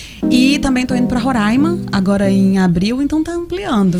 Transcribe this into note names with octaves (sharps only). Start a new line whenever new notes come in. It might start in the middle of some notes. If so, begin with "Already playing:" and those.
A#2 F#3 A3 C4 D#4
D#3 G3 C4 D#4 F#4
B2 G3 B3
A#2 G3 C4